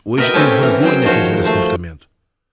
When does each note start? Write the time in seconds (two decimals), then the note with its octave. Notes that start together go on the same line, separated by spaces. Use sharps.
0.17 F#4 A#4 B4 D#5 E5 G5
0.34 A3 C4 C#4 E4 G4 A4
0.61 E3 A#4
0.82 F#3 G#4 C5 G5
1.05 D#3 F3 F#4 A#4 C5 C#5
1.44 A3 C5